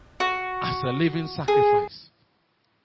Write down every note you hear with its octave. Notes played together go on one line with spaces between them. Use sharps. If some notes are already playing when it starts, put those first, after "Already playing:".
F#4
G#4